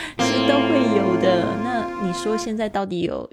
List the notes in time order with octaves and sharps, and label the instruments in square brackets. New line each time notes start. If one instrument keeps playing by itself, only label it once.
[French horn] A2 [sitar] A#3 [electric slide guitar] C4 [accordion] F4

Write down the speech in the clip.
其实都会有的。那你说现在到底有？